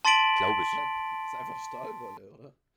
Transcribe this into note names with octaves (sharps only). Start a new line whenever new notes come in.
A5 C6 A6 B6 D7 F#7